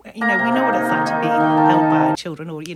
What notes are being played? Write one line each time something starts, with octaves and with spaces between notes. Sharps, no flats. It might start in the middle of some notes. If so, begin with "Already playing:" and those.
A#3 A#5
C3
D#4
A#3
D#3
D#4
D#3
F5
D#3 G5
D#3 A5
D#4
C3